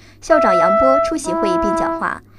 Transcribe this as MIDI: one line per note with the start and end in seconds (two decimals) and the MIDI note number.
0.31 1.15 76
1.26 1.99 64